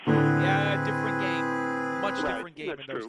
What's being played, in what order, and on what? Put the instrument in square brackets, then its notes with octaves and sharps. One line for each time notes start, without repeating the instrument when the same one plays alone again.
[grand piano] A2 D3 [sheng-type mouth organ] C4 G#4 B4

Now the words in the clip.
Yeah, different game, much Right, different game that's in those true.